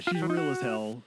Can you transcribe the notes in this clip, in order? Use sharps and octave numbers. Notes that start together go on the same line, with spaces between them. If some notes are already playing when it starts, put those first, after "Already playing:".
F4
G4
F#3
D#4
F#4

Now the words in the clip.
she's real as hell.